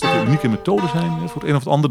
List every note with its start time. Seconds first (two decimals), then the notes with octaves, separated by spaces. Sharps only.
0.02 E3 C4 A4
0.26 G3
0.78 A#3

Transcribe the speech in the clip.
Dat er unieke methoden zijn eh, voor het een of het ander.